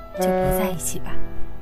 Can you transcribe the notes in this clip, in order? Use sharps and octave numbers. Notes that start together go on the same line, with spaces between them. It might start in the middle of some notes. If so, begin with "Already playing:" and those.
F#3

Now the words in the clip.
就不在一起吧。